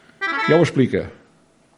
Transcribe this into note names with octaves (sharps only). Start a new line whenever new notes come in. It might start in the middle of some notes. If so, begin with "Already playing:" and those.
G4
E4
C#4
A4
E4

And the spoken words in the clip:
Ja ho explica.